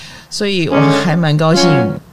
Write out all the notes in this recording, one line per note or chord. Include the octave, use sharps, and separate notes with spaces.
D3 G#3 C#4
F#3 C#4 F4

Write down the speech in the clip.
所以我还蛮高兴，